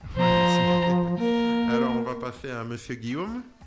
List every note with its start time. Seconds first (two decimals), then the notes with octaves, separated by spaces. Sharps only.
0.15 F3 C5 A#5
1.19 A#3 A#4